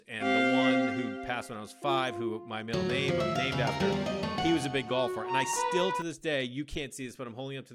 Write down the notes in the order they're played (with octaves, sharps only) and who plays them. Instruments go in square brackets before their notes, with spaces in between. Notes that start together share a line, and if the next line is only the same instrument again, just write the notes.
[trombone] C4 [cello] G4 F5
[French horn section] F4
[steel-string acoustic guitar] F#3
G#2
F3
E5
F5
C#3
A#4
G3
E2
D#5
A3
F#5
[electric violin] F#4
A#5
B4